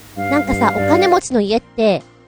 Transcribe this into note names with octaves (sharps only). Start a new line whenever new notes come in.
G2 F5
G2 F5
G2 D5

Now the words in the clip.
なんかさ、お金持ちの家って、